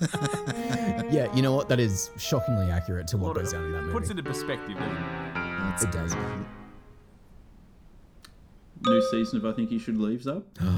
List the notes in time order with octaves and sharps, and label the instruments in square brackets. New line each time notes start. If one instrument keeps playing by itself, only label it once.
[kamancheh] G#4
A#3
G#3
A#4
E5
[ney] G4
[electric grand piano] D3 F#4
E2 C3 C#4
F2 F6 D7
G#2 B2 C4 G#4
[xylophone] C5 D#6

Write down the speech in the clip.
Yeah, you know what? That is shockingly accurate to what goes down in that movie. it movie. puts it in perspective, doesn't it? That's It does. new season of I Think You Should Leaves up.